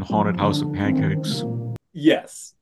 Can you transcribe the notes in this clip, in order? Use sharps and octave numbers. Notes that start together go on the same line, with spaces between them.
F3
D3 D4
D4
D#3 C4
G#3
A#2 A#3